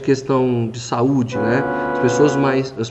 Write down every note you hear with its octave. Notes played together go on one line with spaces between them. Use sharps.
D2 B3 C#4 F4 B4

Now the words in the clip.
questão de saúde, né? As pessoas mais, as